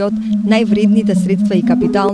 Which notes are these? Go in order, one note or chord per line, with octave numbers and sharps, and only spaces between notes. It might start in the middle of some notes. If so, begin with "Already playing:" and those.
A3
G#3
A3
G#3
G#3
F#3
G#3
B3
G#4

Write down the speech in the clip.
од највредните средства и капитал